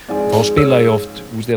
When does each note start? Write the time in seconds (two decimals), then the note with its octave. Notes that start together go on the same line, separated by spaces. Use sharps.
0.08 G#2 F3 C4 G#4 D5 G#5
0.58 C#5 E6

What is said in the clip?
Og þá spila ég oft, þú veist, ég